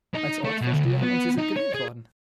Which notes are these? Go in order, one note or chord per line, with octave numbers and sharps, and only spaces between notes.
D#4
A3
B2
D2
C2
B3
D#4
C#5
G#4